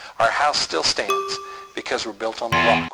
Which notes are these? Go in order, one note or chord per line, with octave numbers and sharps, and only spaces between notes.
F6
G4 D6
E2 C6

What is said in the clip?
Our house still stands because we're built on the rock.